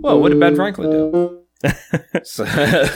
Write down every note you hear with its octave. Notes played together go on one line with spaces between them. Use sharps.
D3
D#3
F3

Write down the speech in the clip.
Whoa, what did Ben Franklin do? So-